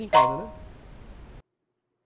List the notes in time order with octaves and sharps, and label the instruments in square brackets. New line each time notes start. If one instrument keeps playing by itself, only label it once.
[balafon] D#5 F#5 A#5 C6 C#6